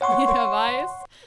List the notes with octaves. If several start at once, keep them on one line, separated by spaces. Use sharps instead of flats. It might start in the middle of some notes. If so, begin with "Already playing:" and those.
C#5 F#5 C6 C#6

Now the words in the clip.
Jeder weiß.